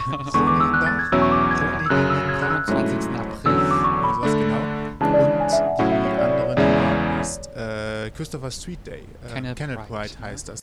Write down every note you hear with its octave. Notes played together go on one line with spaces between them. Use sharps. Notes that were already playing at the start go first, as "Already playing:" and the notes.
Already playing: C#6
E2 D3 G#3 B3 C#6
D6
E6
F#6
A6
G#6
E2 B2 F#3 C#4 E4 E6
C#6
D6
D6
G#6
G#6
G#6
E6
F#2 C#3 F#3 F#6
E6
G#6
F#6
E6
F#6
G#2 F#3 A3 C#4 E4
E2 D3 F#3 C#4 E6
E6
D6
C#6
B5
D3 A3 D4
C#3 E3 G#3 D4 A5
D5
G#5
E5
F#5
A2 F#3 C#4 E4 F#5
E5
C#5
D5
D5
C#5
E2 C#3 G#3 C#4 E4 D5
D5
C#5